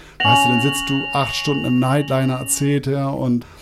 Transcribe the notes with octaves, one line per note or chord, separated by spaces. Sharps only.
C#4 F#5 A#6 F7 F#7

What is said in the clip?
Weißt du, dann sitzt du acht Stunden im Nightliner, erzählt er, und